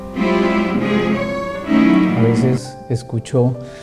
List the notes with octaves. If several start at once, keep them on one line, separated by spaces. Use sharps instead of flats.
F#3 G#3 C4 E4 F4 G4
C3 F3 G3 G#3 C4 G#4
C#5
D#3 F#3 A3 C#4 D#4 E4
A2 E3 F#3 A#3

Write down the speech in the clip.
A veces escucho